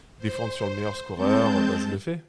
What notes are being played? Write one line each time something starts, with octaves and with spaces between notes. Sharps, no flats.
C5
G#3 C4 A5 G6